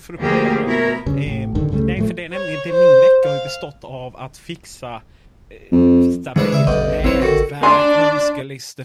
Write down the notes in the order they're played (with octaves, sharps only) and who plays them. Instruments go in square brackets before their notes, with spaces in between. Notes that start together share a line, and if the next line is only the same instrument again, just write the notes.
[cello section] D2 F3 A#3 G4 G#4
B2 E4 A#4
[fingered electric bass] G2 C#3
A1
D1 G2 D3 D#3
C#2 C#3 G3 A3
A2 F3 A3
[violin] C#5
C5
F5
[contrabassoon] F2
[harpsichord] G#2 D4 B4 [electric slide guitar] E3 G#3 D5
[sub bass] C#3 [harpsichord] E5 G#5
[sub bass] A1 [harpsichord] E2 G2 D3 [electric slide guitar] D#5
[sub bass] A1 [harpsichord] F3 B4 [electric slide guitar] C4 E4 C#5
[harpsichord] D3 D#3 [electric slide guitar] F#4 A4
[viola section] D4 [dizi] D5 [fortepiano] G#5 A#5 C6